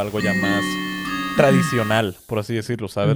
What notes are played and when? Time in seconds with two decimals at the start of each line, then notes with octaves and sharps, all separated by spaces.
0.18 F#3 B3 C4 D6 A#6 C7
0.42 D4 C#6 A6 G7
1.05 C#4 D6 D#6 G#6